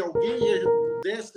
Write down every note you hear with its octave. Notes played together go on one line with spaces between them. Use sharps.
A#4
A#4
A#4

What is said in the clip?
alguém pudesse